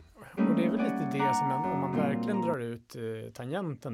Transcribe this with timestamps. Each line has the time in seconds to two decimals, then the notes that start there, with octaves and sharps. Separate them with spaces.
0.37 G3 A3 A#3 C#4 D#4 E4
0.78 C#4 D5 F#5 G#5
1.19 D4 F#5 A#5 D6
1.64 F#2
1.93 A#2 G3 A#3 C4 F4
2.33 A#5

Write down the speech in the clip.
Och det är väl lite det som man, om man verkligen drar ut eh, tangenten